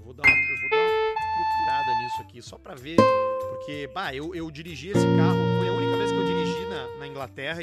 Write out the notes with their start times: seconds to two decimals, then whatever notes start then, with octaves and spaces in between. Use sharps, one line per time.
0.24 C7 D#7
0.72 A4
1.17 A5
2.98 C5
4.94 A#2 F3 C#4 A#4